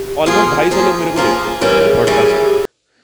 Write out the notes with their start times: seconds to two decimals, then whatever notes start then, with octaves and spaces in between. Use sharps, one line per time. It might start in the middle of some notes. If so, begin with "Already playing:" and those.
Already playing: G4
0.26 F3 A#3 F4 G#4
0.71 F3 A#3 F4 G#4
1.16 F3 A#3 F4 G#4
1.61 E3 G3 C#4 A#4
1.85 G#4
2.07 E3 G3 C#4 G4
2.20 G#4
2.33 G4